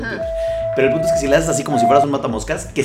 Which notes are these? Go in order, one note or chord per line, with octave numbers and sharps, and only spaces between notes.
E5
F#5
F5